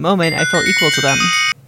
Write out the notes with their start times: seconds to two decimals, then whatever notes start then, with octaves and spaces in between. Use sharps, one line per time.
0.23 C7
0.39 F#6
0.54 A#6
0.66 C#7
0.78 F#7
0.94 G6
1.08 D#7
1.20 D#6
1.33 C#7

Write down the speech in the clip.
moment I felt equal to them.